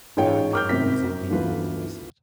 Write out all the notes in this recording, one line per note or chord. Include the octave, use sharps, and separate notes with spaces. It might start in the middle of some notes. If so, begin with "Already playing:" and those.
A1 G#2 F4 G#4 C#5 G5
D6 F6 G6
G#1 F#2 C3 C4 B6
F#2
G1 D2 E3 F4 B4